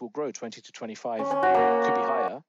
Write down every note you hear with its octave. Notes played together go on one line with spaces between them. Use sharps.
C#4
C#4
F#4
A#3